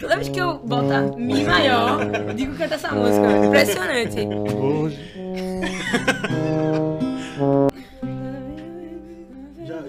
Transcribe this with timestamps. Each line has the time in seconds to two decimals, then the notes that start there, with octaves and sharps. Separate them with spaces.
0.12 C#3
0.68 C#3
1.25 G#2
2.92 G#2
4.03 G#2
5.16 F#3
6.27 D#3
7.38 C#3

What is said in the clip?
toda vez que eu boto a Mi maior, digo que canta essa música. velho. Impressionante. Hoje. Já,